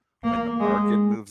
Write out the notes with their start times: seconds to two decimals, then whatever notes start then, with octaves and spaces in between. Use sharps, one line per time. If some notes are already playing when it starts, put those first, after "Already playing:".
0.23 A#3
0.60 G#3